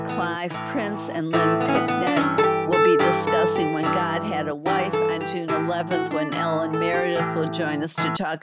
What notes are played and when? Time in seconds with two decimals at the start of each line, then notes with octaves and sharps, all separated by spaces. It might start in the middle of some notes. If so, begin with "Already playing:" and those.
Already playing: A2 E3
0.09 B3
0.50 A2 E3
1.33 A2 E3 A3
1.60 B3
1.68 C#4
1.75 B3
1.88 B3
2.07 D4
2.16 G2 E3 C#4
2.38 A4
2.44 G4
2.72 A4
2.99 G2 E3 G4
3.27 A4
3.55 G4
3.83 G2 E3
4.66 G2 E3 G4
4.93 A4
5.21 G4
5.48 A2 E3 G4
5.91 F#4
6.11 D4
6.32 A2 E3
6.73 A4
6.93 G4
7.15 A2 E3
7.98 A2 E3